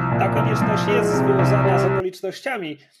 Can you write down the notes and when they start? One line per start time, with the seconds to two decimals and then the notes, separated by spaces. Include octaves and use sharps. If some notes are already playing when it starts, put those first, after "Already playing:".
Already playing: C2 F3
0.11 A#2
0.36 C2
0.62 F3
0.87 G#3
1.13 C3
1.39 C2
1.65 G3